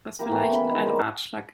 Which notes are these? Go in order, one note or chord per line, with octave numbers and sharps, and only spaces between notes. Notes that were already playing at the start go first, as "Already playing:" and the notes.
A#3 E4 G4 A#4
E3 A3 B3
C#3 E4 A#4 B5
D#3 G#3 E4
G3 A#3 A#4 C5